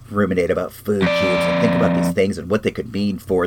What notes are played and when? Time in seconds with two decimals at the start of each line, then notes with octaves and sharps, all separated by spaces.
1.02 F2 D5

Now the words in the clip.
ruminate about food cubes, and think about these things and what they could mean for